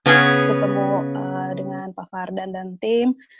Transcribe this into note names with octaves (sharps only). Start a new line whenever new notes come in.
C#3 B3 C#4 D4 G#4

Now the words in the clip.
ketemu eh, dengan Pak Fardan dan tim